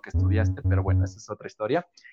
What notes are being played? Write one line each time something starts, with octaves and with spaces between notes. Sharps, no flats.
E2
F#2
F#2
F#2